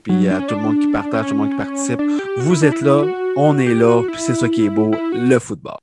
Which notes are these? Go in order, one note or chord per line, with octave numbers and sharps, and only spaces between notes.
F#3
D4
C#4
D4
C#4
D4
G4
F#4
E4
D4
E4
E4
F#4
G4
F#4
E4
E4
F#4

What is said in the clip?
Puis à tout le monde qui partage, tout le monde qui participe, vous êtes là on est là, puis c'est ça qui est beau, le football.